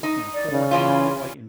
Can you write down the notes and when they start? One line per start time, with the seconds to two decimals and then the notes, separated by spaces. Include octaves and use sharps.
0.03 D#4
0.34 D5
0.51 C#3
0.71 E3 C#4 F4